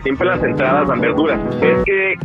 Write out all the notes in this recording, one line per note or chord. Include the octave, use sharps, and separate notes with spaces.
B2
G#3 D4
D3
F#3 C#4
C#3
G#3 B3 D4
A2
E3 G#3
B2
F#3 B3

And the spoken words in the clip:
siempre las entradas dan verduras, es que